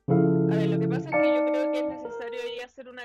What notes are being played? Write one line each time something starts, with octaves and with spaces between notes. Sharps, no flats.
C#3 F3 E4 A4 F5
D#4 D5 F5 A5 C#7
A#4